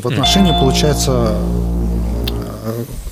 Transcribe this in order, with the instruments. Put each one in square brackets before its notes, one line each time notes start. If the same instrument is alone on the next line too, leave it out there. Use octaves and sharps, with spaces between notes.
[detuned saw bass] A#1 [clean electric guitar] F3 F5